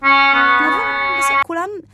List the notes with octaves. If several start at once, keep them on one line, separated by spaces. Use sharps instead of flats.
C#4
B3
C#4